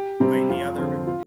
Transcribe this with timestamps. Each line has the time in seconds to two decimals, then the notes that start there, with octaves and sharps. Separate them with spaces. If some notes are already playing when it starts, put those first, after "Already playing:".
Already playing: G4
0.20 C3 G3 C4
0.49 F2 F4
0.78 D3 F3 C4
1.07 F4